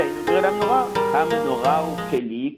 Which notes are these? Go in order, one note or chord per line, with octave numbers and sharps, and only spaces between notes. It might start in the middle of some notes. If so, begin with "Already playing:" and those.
Already playing: D#4 F4
C4 G#4
G3
G3 A#4
A#3
F3
G#3